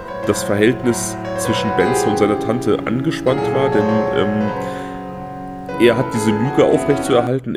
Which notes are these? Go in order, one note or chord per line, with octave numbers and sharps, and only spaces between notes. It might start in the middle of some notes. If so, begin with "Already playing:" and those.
Already playing: A2 F#3 B4 C5
C#5
A2 F#3 C5
A2 F#3
C#5
C5
A2 F#3 B4
F#4
G#4
G4
C#3 E3
C#3 E3
A#2 F#3 G#4
G#4
A4
C#5
C5
A#2 F#3 C#5
B4
C#3 F#3 C5
C#3 F#3
C#3 E3 B4
A#4
A4
G#4
C#3 E3 G#4
F#4
E4
C4
B3
C#3 E3 C#4
F#4